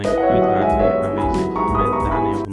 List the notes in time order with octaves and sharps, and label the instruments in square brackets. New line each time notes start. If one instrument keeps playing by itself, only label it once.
[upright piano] E4 B4 D#5
F#5
C#5 E5
F#3
D#5 F#5
G#2
E5 G#5
B3 C#5 E5
E4
G#5 B5
F#3
G#2 A#5 C#6
B5 D#6
B3
A#5 C#6
E4
G#5 B5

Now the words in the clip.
ik uiteraard weer aanwezig met Daniel van